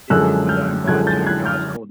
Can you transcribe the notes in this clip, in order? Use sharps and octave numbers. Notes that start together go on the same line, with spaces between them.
F#2 D3 F3 G#3 E6 F#6
F6 G6
F#2 D3 F3 G#3 F#6 G#6
G6 A6
F#6 G#6
F6 G6